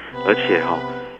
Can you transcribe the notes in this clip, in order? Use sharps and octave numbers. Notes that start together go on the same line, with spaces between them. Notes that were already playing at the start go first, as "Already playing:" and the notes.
C3 B3 B4